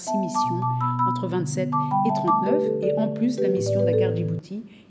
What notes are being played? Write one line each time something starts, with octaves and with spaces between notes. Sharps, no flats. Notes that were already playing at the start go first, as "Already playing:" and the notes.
B3 E5 A5
B3
A5 D6
B2
B2 A5 D6
B3 B5 E6
B3 B5 E6
G3
D3
B3
D3 A5 D6
G3 G5 B5
D3 E5 A5
A3 A5 D6
A3 G4 B4
D3 A4
D3 A4 D5
A3
A3
E3 G4 B4
A2
D5
B3 B4
A2 A4
E3